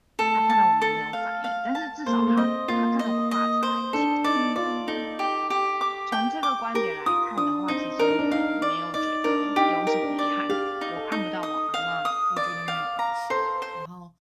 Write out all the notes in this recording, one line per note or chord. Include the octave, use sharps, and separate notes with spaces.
A3 A4
A5
A4
F5
F5
A5
A#3 C5
A3
A#3
C4 D#5
A#3 F4
D#5
D#5
C5
D4 A4
D#4 D5
F4 D5
D#4 A4
G4
G4
D6
G5
D6
G4 A#4
F4 D#6
D4 D#6
C4 D#4
D4 A#4
D#4
D4
D#4 F5
D5
D#4 D5
D4 A#4
D#4 G4
A#4
D4
D5
G4 F5
D#4
A4
D#4
D#6
F5
D#6
D5
F5
A#5
A4 C5
C5